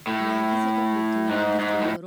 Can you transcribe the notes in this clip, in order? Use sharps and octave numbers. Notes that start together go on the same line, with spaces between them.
A2
G#2
G#2
A2